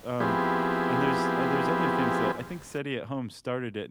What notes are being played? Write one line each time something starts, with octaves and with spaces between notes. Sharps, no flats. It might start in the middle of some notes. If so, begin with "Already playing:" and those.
F3 B3 C4 E4 G4 G#4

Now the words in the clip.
Um, and there's uh, there's other things that I think SETI at home started it.